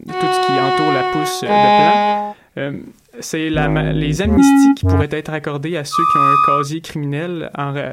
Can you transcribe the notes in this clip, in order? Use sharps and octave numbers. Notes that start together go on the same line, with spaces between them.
F#4
G#3
G#1
D#2
C#4
F#2
D6 D#6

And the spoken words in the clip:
tout ce qui entoure la pousse de plan, euh, c'est les amnisties qui pourraient être accordées à ceux qui ont un casier criminel en